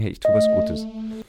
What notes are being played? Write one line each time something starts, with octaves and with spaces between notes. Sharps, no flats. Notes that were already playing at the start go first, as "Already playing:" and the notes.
A3 D#5